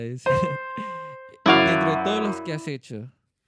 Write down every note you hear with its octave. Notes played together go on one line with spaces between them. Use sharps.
C5
F#2 E4 F#4 D5 F5